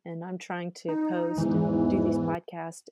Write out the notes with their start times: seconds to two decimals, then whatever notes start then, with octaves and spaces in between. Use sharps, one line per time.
0.89 D#4
1.38 E2 G#2 E3